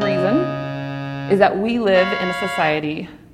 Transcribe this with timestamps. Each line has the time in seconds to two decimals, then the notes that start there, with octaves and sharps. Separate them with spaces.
0.01 C#3 D#5
1.95 C#5 F5 B5